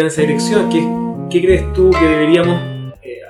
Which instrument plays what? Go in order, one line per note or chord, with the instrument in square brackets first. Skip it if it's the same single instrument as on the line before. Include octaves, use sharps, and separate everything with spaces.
[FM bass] F3 [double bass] A#3
[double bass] C#3
[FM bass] D2 [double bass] G#3
[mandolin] E4 E5 C6
[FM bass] C3 [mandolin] D5